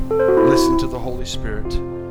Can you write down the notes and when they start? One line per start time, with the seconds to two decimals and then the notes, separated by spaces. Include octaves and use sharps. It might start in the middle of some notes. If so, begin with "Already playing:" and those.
0.11 A4
0.20 C5
0.28 F#4
0.37 E4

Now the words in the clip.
listen to the Holy Spirit